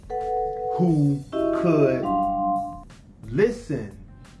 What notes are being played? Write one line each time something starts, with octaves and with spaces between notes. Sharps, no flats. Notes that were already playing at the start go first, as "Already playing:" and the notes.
A4 B4 F#5
C#4 E4 F#4 G4 D#5 E5
F#3 G3 D4 F5 C6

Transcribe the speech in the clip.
who could listen,